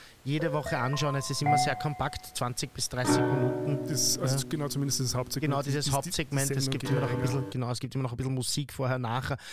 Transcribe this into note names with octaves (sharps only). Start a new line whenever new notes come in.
C5
E5
C6
F#5
B2 D3 D#4
G2 D#3 D4 D#5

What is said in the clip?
jede Woche anschauen. Es ist immer sehr kompakt, 20 bis 30 Minuten. Das, also Ja. genau, zumindest das Hauptsegment. Genau, dieses Die- die- Hauptsegment, es gibt immer noch ein länger. bisschen, genau, es gibt immer noch ein bisschen Musik vorher, nachher.